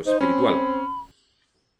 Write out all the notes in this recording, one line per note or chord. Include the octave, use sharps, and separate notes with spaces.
D#4 C5
C4 C#4 B5